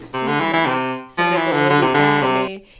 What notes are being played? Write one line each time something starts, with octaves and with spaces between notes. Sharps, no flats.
C3
D3
E3
E3
C3
F3
E3
D3
D3
C3
D3
C3